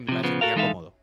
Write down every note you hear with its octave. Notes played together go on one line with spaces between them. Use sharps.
C3 F3
C#3 F3 B3
F#4 A4 A#4 F5
E3 G#3 D#4 A4 E5 F5